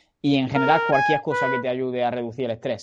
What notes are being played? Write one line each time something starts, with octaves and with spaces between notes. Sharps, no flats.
A#4
G#5
B4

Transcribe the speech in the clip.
Y en general cualquier cosa que te ayude a reducir el estrés.